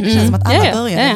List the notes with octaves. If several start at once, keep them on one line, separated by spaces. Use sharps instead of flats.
G2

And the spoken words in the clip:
Det känns som att alla Ja, ja, började ja.